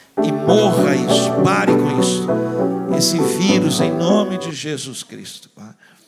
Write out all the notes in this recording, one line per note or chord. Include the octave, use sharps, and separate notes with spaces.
A3 D4 G4
B2 A3 E4 B4
F#3 A3 D4 F#4
B2 A3 C#4 G4 D5
D3 F#3 C#4
B2 G3 B3 D4 A4
F#3 B3 F#4
B2 A3 E4 B4
F#3 C#4 G4
F#3 B3 E4
G3 B3 F#4 A4
A2 F#3 B3 D4
B3 E4 G4 C#5
B3 F#4 C#5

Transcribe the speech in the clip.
e morra isso, pare com isso, esse vírus, em nome de Jesus Cristo.